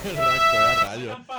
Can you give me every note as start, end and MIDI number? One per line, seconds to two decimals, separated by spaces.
0.15 0.82 76